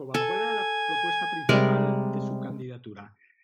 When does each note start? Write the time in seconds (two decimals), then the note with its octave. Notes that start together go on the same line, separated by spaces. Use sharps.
0.14 A4 G#5
1.49 C3 G3 G#3 A#4 D5